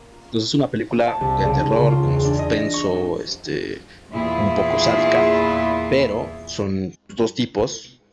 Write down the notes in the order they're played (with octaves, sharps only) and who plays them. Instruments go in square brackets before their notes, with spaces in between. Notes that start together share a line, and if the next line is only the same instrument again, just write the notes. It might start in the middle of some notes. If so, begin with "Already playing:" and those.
[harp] A5
C2
C#2
D#4
C#3
F4
E2
D4
D#5
A#6
C#6
[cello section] E2 A#2 E3 E4 F4 G#4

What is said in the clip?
es una película de terror, como suspenso, este, un poco sádica, pero son dos tipos